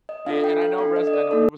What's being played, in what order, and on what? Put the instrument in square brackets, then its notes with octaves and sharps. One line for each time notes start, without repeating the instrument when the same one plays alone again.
[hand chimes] D#5
D4 F4 A4 F5
G5
F5
D4 A4 F5
D#5
D#5
D5
A#3 D#4 A4